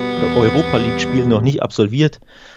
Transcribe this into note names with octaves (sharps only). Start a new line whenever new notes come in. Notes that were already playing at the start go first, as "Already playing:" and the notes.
Already playing: B2 G3 B3
E2
C4
G3
B2